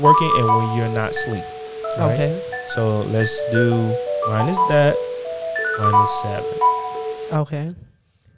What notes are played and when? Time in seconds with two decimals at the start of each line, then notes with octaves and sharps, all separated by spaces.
0.05 B5
0.14 A4 D6
0.31 A4 D6
0.48 F#5 B5
0.65 F#5
0.82 A4
0.99 A4
1.16 F#5 A6
1.33 F#5
1.50 A4
1.67 A4
1.84 E5 E6
2.01 E5
2.18 B4
2.35 B4
2.52 F#5 A6
2.70 F#5 F#6
2.87 A4
3.03 F#5
3.20 A4 A6
3.38 D5
3.55 B4 F#6
3.72 F#5
3.89 B4
4.06 D5
4.22 A4 D6
4.39 F#5 A5
4.57 A4 B5
4.74 D5
4.91 B4
5.08 B4
5.25 E5
5.42 E5
5.56 A4 A6
5.65 F#6
5.74 A4 E6
5.84 D6
5.93 F#5 B5
6.10 F#5
6.27 A4
6.44 A4
6.61 F#5 B5
6.78 F#5
6.95 A4
7.12 A4